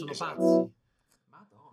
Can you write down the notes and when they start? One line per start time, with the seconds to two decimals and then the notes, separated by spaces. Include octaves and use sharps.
0.37 F#3 B3 E4